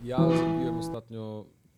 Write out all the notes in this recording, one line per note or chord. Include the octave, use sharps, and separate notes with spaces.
E3